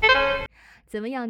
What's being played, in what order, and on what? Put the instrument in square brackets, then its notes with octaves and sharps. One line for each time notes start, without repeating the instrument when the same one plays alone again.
[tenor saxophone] A4
C5
C#4